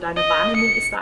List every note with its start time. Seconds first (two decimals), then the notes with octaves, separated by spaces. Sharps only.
0.16 D#5
0.56 C#7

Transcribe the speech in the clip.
deine Wahrnehmung ist da